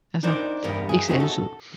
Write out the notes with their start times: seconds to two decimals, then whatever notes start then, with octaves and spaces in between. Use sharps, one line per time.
0.23 D4 D#4 A#4 C5 D5
0.64 E2 G2 G3 B3 A#4
0.89 F#2 G#4
1.08 A3 C4 C#4 D#4 F4 F#4
1.20 A4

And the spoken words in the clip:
Altså, ikke særlig sød.